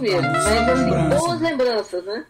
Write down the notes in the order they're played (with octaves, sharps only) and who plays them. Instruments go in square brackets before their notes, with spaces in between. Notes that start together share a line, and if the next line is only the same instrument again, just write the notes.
[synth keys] D3 F5
E5
D2 F5
F5
F3 E5
D2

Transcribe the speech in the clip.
Mesmo, só mas, assim, lembrança. boas lembranças, né?